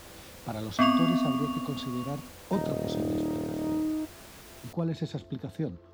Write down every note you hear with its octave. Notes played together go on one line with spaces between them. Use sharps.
B3 C4 C#6 F7
D#1 D#4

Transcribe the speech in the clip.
Para los autores habría que considerar otra posible explicación. ¿Y cuál es esa explicación?